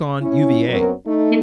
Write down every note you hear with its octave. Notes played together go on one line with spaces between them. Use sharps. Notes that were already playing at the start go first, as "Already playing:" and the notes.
C#4 E4
F#2 F#3 B3 C4 A#4
A3 D#4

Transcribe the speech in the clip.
on UVA. In